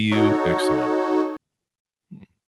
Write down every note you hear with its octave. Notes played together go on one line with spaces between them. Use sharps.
D#4 F#4 A4 C#5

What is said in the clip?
you next time.